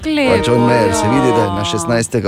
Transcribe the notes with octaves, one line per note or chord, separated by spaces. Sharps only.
D#4 A#4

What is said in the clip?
Pa John Mayer se vidi, da je na ja. 16.